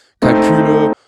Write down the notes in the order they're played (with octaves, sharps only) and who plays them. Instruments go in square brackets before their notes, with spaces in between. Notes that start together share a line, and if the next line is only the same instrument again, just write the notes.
[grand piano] A3 C4 D#4